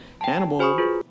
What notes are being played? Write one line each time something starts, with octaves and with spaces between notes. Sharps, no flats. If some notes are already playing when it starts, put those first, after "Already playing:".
G5 A5
F#4 C5 G#5 B5 C#6 D#6
F4 G#4 B4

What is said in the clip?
Hannibal